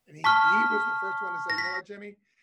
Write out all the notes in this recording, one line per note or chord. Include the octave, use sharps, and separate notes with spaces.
A5 C#6 F6 B6
A#6
B6